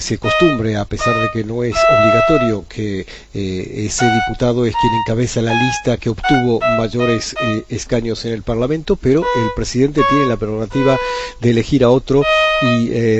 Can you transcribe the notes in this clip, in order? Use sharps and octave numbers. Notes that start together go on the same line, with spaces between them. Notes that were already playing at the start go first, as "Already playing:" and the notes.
D#5
D#5
E5
F#5
A#5
G#5
F#5
E5
D#5
D#5
B4
C#5
B4
D#5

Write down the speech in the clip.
se costumbre, a pesar de que no es obligatorio, que eh, ese diputado es quien encabeza la lista que obtuvo mayores eh, escaños en el Parlamento, pero el presidente tiene la prerrogativa de elegir a otro y